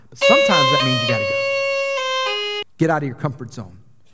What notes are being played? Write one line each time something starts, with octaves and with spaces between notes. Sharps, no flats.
C#5
C5
D#5
C#5
C5
G#4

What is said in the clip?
But sometimes that means you got to go. Get out of your comfort zone,